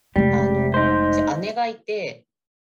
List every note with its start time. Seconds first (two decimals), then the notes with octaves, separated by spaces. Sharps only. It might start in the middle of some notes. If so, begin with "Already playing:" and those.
0.16 F1 G3 G#3
0.74 D#4 C5